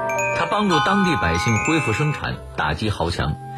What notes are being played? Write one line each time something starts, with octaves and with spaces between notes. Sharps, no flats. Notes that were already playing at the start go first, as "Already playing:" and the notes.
Already playing: A#5 D6 G6
D7
D#7
G#5 C6 D#6 F#6
D7
C7
C#7
D7
D#7
E7